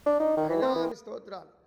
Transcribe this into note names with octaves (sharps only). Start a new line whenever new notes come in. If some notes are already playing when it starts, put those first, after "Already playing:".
D4
D#4
D#3
E3
C4
E3